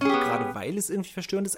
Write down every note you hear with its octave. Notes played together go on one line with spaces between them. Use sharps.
B3 C#4 G4 G#4